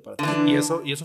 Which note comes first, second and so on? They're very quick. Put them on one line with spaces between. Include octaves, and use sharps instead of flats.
D3 E3 D4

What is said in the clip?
para ti. Y eso, y eso